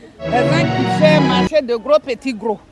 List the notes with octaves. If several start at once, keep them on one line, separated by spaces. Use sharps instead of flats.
D#2 C#3 E3 C#5 E5
A#2 F#3 F#5 A#5
F#2 D#3 F#3 G#5 B5